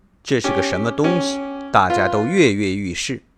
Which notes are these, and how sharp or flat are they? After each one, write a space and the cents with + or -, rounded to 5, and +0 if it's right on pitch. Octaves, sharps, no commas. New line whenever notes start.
C#4 +0 G4 +0
C#4 +0 G4 -15
F4 +0 B4 +0